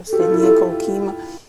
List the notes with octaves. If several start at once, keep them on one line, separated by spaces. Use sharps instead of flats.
A4
G4
F4
E4
F4 A4